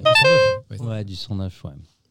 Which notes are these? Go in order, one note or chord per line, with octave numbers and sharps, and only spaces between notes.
D#5
A5
C5